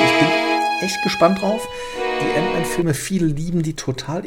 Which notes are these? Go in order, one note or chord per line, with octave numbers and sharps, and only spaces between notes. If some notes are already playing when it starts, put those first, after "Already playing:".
Already playing: A#3 E4 G#4
G#5
B4
A#3 D#4 F#4